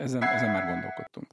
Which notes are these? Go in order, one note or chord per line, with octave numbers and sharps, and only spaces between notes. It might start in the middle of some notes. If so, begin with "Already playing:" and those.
E5 F#5 G#6 C7